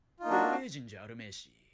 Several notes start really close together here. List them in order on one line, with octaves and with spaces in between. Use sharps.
F4 D#4 A#3 D4 F#4